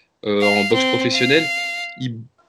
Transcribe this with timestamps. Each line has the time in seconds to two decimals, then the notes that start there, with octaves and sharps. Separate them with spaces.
0.41 F5
0.73 C4
1.12 F5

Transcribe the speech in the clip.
euh, en boxe professionnelle, il